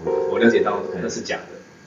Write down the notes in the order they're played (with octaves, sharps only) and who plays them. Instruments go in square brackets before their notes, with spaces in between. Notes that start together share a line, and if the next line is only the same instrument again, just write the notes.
[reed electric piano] F#4 G4 A4 A#4 C5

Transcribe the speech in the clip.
我了解到那是假的，